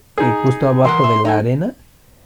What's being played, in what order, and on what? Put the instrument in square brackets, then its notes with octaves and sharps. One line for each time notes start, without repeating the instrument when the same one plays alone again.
[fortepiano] D#4 G#4
[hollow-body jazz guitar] E3 A#4 F#5 [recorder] C6
[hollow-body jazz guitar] E5
D#4 A4 G#5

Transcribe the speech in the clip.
eh, justo abajo de la arena.